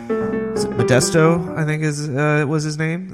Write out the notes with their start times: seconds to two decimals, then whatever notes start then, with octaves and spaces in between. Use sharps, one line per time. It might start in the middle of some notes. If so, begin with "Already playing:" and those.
Already playing: A#2
0.10 A3 A4
0.21 C2
0.32 A3 A4
0.56 C2 G#3 G#4
0.72 G#4
0.79 G3 G4
0.90 F3
1.01 G3 G4
1.17 G4
1.25 D#3 F#3 F#4
1.47 D4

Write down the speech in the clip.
is it Modesto? I think is uh, was his name.